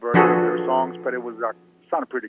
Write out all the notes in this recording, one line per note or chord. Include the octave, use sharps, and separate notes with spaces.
F3 D4 F#4 G#4 A4 B4